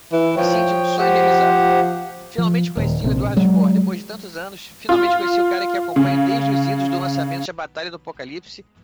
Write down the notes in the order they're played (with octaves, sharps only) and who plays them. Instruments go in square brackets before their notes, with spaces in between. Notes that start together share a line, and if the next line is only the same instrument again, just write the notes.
[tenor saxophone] E3
[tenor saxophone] F3 [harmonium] C#5 G5
[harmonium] G4 C5 F#5
[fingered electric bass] F3
D#1
A#1 C3
F#3 G#3
[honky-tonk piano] F4
C#3